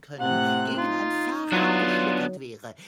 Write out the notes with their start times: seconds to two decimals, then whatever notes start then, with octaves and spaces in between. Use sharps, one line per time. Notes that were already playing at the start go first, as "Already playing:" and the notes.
0.21 A2 C3 F#5 F#6
0.78 D#4 F4
1.52 F#3 B3 D4 F4